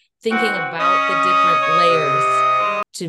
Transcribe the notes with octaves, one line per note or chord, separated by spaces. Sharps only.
E3 C4 F#4
C#4 D#5 D#6
C#5
C3
D#3 G3 G#3